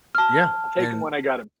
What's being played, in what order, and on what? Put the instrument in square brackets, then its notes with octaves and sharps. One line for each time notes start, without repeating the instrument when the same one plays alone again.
[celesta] A5 F6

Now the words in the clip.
yeah. I'll take him And, when I got him.